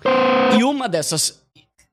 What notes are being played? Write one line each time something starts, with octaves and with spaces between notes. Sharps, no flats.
B3 C5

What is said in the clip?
E uma dessas